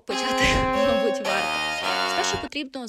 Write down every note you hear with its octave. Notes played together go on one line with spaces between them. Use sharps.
C4 G#4
C#5
D#2 D#5 F5
F#2 F#4 F5